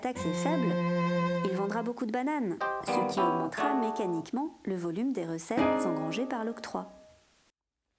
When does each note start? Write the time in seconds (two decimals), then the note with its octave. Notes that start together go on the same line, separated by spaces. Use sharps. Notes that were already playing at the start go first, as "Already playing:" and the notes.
0.15 F3 C5
2.61 G4 C5 D#5
2.87 D#2 G3 A#3 B3
3.17 B3 C#4 E4 G4
3.58 A3 D4 F#4 G#4
5.57 C4 D4 D#4 G#4 D#5 G#5